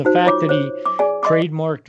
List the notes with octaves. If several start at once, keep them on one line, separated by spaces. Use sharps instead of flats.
D#4 F#4 C5
F4 C#5 D6
C5 C#5
D6
G#4 D5 G#5
D#5 C6 D6